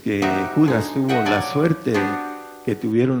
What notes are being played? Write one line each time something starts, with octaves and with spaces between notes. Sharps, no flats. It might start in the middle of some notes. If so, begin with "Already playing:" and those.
C4 D#4 F#4 G4 E5
D3 G#3 D#4
F#4 D#5 E5 F#5 G5
F3 F#3 D5 G#5
B3 D4 F#4 G4 C5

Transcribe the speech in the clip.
que Judas tuvo la suerte que tuvieron